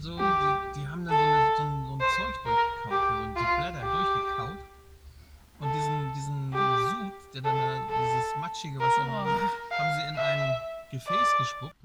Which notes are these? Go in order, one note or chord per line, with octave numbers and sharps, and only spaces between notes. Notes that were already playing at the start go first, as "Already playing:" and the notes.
G4
A4
C5
A#4
G4
F4
G4
A4
G4
A4
A4
A#4
A#4
F5
E5
D5